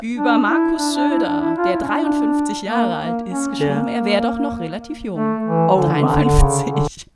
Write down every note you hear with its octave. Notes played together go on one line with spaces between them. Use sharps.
D4
E4
D4
D4
E4
D4
E4
F4
E4
C#4
D4
D4
A#3
A#3
C#4
A#3
A3
E3
D3
D3
D3
D3
C#3
D3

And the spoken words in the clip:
über Markus Söder, der 53 Jahre alt ist, geschrieben, ja. er wäre doch noch relativ jung. Oh 53.